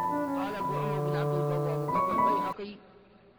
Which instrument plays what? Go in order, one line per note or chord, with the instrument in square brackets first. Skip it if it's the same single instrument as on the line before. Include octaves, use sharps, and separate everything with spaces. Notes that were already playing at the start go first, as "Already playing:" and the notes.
Already playing: [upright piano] A5 B5
[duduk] D4
C#4
[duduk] D3 [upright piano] B5
[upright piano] B5
[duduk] F#3 [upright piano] C#6
[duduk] A3 [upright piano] C#6
[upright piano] B5
[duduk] D4